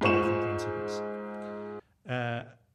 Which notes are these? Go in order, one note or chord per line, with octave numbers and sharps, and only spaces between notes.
G#2 F4 C5 C#6 E7